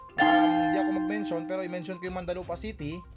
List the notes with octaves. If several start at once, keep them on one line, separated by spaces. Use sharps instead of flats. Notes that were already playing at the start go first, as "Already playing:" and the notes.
D#4 F5 G5 C6 A6